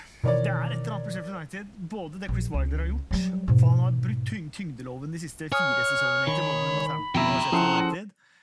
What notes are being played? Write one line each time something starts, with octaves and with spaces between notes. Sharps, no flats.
B2 D#3 E3 A#4 C#5 D5
A#1
C#2
F#3 G3
G#2 B2
C#5 G#5 D#6 F6
D#3 B5
F2 B2 E4 G5 A#5
F3 C#4 E4 G#4 A4 C5 F#5